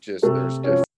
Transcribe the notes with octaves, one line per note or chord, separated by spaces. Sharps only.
C3 A3
C#4
F3